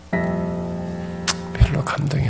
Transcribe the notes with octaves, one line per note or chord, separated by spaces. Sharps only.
D#1 C2 F2 E5 A#6 B6